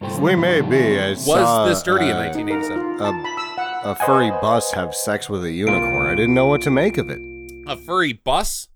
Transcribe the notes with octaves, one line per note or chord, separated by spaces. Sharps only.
G2 C3 F4 A4 C5 G5
D3 F3 G3
F#2 B2 D#3 G3 F4
D3 D#3 D4 G4
E4 F#4 G#4 E5
D3 D#3 F#3 G3 A3 C4
F#5
D#4
A#4
F4
A5
B5
E6
F#5
B4 C5 D#5 F#5 G#5
C2 A#3 F4 D7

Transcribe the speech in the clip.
is We may be. I was saw, this dirty in uh, 1987? A, a furry bus have sex with a unicorn. I didn't know what to make of it. A furry bus,